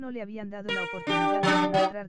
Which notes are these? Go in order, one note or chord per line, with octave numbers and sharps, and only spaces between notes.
A#4
D4 G4
F3 D4
F#3 D#4